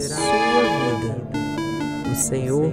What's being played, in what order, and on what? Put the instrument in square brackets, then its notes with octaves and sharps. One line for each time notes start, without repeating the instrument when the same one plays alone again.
[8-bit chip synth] E4 [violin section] G#4 D5 G#5
[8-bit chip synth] E4
D4
E4
D4
C#4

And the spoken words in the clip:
sua vida. O Senhor